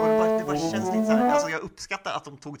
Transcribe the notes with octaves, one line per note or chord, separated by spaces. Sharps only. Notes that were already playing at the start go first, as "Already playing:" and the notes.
Already playing: A3
D3
E3
A2
F#3
A3
A3
B3
D4